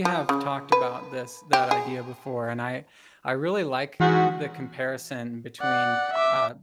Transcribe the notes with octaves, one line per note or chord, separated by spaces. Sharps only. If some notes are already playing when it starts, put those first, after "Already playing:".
F3
C#3
B4
G4
G#4
G#2 E3 F#4
D5 F#5
E5 D6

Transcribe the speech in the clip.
have talked about this that idea before, and I I really like the comparison between uh,